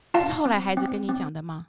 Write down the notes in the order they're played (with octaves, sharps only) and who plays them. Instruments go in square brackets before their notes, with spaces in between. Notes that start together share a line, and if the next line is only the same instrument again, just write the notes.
[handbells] F4 F5 A5
C4
C4
C4